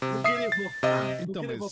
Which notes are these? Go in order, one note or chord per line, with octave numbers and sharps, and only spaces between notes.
C3
E5 D#6 C7
A6
C3 D#5